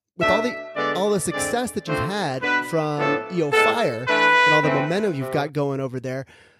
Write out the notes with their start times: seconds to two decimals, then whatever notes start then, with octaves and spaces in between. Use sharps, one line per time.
0.20 B2 A3 D4 E5
0.76 D3 G#3 B3 D5
1.31 D3 G#3 C4 D5
1.86 D3 F3 A3 C4 C5
2.42 B2 B3 D4 B4
2.97 A2 F3 B3 D4 A4
3.52 A2 G#3 B3 A4
4.08 E3 A3 D4 B4
4.63 E3 A3 C4
5.19 C3